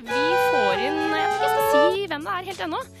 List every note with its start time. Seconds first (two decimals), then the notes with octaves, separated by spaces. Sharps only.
0.08 B4 G#5
0.31 G5
0.53 G5
0.75 G4 G#5
0.96 G#5
1.07 G#4
1.17 G5
1.39 A4 F#5
1.56 C#5
1.72 D5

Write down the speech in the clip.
Vi får inn Jeg tror ikke jeg skal si hvem det er helt ennå,